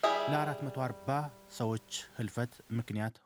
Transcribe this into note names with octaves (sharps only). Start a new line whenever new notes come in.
G3 E4 G#4 E5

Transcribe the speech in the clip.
ለ440 ሰዎች ህልፈት ምክንያት